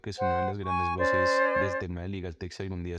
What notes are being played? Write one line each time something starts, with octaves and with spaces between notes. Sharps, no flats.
C5 F#5
G#5 C#6
C#4 C5 D5